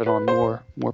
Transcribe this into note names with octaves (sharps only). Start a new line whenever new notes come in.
B4
C5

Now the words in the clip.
it on more more